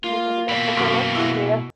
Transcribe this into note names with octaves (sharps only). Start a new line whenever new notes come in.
A#3 F4
B2 E3 C4 B5
F#2 F#3
E4 F#4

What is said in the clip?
muchas otras personas, incluidas